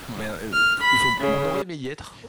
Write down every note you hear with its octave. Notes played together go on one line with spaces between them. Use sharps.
F6
B5
C#3